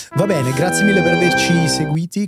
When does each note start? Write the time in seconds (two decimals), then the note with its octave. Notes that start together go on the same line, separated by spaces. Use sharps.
0.12 A1 E4
0.53 E2 G5
1.18 C2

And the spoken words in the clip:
Va bene, grazie mille per averci seguiti.